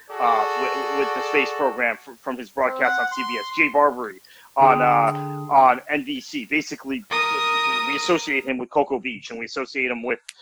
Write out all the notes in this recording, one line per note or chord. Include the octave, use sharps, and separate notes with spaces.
F#4 G#4 A4 D5
C4
F#5
C6
D3 G#4 G5
A#4 D#6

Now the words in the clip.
uh, with, with the space program from, from his broadcast on CBS. Jay Barbree on uh, on NBC. Basically, we associate him with Cocoa Beach, and we associate him with